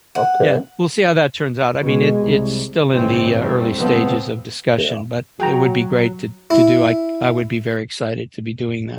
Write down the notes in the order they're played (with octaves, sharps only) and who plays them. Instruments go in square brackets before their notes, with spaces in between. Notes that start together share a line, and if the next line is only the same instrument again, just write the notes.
[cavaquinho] F#5
[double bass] B2 G#3
C2
[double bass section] G#1 C#2 A2 E3 C4
E2 G2 G3 A3 C4
C#2 A2 C3 F3 B3 C4
[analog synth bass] F#3 [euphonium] F#4 [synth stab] G#4 G5 A#5
[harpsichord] E4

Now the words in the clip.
okay. yeah, we'll see how that turns out. I mean, it it's still in the uh, early stages of discussion, Yeah. but it would be great to to do. I I would be very excited to be doing that.